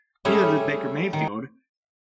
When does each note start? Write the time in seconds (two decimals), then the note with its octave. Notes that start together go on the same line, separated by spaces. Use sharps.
0.25 G3 A3 C#4 G#4
1.13 D#3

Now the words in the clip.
Neither does Baker Mayfield.